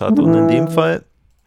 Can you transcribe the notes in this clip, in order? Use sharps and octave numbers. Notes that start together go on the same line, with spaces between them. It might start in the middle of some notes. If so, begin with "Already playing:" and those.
A3
D4
E3